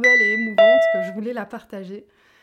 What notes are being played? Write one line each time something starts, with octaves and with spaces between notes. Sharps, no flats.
B6
E5